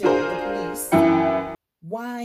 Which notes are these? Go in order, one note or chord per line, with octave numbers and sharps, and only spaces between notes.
D4 F4 F#4 G#4 A#4 C5
F#2 E3 E4 G5 C#7